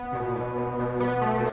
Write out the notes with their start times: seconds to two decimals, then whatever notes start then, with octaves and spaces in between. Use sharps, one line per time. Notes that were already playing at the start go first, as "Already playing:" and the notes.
Already playing: B3
0.15 B2
0.36 B2
0.58 B2
0.79 B2
1.00 B3
1.22 A3